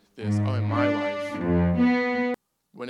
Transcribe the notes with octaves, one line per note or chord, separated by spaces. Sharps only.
G#2
D4
F2
B3